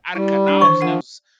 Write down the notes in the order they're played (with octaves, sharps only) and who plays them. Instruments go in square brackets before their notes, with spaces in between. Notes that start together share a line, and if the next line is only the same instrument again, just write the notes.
[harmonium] G3 [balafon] E4
[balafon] D4
[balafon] D#3 E3 C5 [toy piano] C#6
[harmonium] F3 [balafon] D4 A#4 F#5